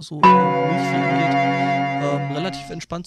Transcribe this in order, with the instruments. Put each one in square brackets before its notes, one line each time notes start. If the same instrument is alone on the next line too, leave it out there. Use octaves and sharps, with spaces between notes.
[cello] C#3 F5 [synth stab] F#3 F#4 B4 [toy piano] B5